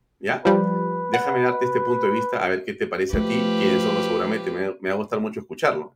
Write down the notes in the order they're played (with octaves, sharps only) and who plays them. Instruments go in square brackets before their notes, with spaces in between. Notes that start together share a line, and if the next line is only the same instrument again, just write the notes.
[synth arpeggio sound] F3 G3 [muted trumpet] B4
[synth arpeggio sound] F#5
[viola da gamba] F3 G4 B4 [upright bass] A3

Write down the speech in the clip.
¿ya? Déjame darte este punto de vista, a ver qué te parece a ti. Tienes otro seguramente, me, va a gustar mucho escucharlo.